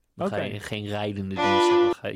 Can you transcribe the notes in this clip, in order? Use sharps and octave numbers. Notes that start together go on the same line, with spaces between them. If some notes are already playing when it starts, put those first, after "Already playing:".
D4 F4 B4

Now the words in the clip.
Dan ga je geen rijdende dienst, zeg maar.